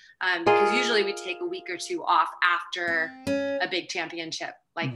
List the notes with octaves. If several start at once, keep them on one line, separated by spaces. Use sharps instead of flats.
F4 G#4 A#4 D#5
C4
C#4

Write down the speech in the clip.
Um, because usually we take a week or two off after a big championship like mm-hmm.